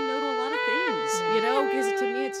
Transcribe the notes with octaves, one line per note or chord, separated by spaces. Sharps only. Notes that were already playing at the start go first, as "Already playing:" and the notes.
Already playing: A4
B4
A4
G4